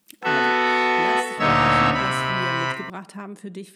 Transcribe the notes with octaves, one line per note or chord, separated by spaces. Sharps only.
B3 F#4 A4 E5
D2 A#2 D#4 C#5 E5 E6
C3 B5